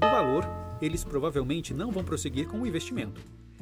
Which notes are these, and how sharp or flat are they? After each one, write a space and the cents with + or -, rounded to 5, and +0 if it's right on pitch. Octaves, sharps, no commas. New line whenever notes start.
A4 -35 D#5 -10